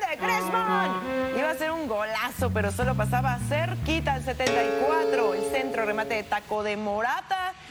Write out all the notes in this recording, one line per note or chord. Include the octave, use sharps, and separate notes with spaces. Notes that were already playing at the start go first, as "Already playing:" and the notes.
F#3
F#3
C4
F#2
C2
A#2
D2
C#3 A4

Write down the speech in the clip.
De Griezmann. Iba a ser un golazo, pero solo pasaba cerquita al 74. El centro remate de taco de Morata.